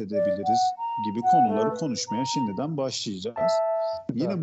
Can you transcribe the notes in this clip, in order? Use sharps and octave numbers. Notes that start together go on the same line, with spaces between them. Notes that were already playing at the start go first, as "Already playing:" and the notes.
D5
F#5
A#5
F#5
A3
B4
A#5
E5 A5